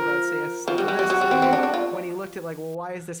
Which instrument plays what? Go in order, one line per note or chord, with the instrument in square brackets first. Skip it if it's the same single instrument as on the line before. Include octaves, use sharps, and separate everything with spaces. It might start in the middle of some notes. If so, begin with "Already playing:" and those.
Already playing: [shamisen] F3 [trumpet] A#4
[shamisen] F3 [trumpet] F#4
[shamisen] G3
G3
G3
F#3
G3
C4
C4
D4
D4
F4